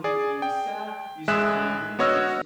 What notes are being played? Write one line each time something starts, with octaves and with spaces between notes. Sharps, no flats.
G#4 D5
G5
A1 G#3 G#4 E5 F#6 E7
B3 F#4 C#5 D#5 E6 F6